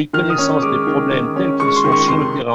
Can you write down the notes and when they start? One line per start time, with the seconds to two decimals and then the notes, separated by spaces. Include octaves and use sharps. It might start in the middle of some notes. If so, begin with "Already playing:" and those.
0.13 D#3 F6
0.30 D#6
0.38 C#4
0.62 G#3 D6
0.87 D#3
1.11 D#3
1.36 C#4
1.60 G#3 C#6
1.76 C6
1.84 D#3
1.92 C#6
2.08 C3 C6